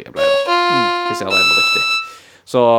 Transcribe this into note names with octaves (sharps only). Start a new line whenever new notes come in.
C#5
F4
E6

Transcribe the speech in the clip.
jeg jeg ble da. Mm. Hvis jeg hadde regnet riktig. Så